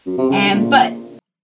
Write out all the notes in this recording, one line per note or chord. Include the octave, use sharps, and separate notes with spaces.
F#2
C3
C#3
D3
A#2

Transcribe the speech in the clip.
Um, but